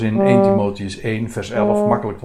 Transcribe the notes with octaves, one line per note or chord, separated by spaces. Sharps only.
G3
G#3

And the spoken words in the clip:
in 1 Timotheus 1, vers 11, makkelijk te